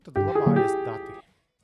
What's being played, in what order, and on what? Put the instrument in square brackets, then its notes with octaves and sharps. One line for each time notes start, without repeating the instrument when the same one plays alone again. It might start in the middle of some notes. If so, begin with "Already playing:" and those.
[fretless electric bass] G2 [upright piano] G4
[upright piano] G#4
[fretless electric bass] D3 F#3 A#3
[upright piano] G4